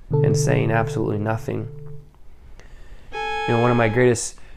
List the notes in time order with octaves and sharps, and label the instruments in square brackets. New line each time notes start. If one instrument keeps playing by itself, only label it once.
[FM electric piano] B2 D3 A4
[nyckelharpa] A4 G#5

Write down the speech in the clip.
and saying absolutely nothing. You know, one of my greatest